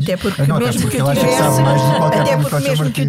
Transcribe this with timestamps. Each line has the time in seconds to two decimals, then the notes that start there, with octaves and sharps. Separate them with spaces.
1.14 F1 F#2 A3 D#4 C5
1.35 F1 G#2